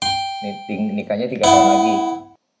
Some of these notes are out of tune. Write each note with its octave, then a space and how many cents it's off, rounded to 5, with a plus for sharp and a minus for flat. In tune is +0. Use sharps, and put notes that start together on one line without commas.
G5 +0 C6 +0
B3 +35 E4 +0 F#5 -15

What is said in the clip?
ting- nikahnya tiga tahun lagi.